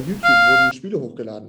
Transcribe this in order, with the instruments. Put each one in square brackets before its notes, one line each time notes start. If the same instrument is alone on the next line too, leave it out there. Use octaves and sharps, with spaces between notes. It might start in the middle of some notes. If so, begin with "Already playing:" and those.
[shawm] F5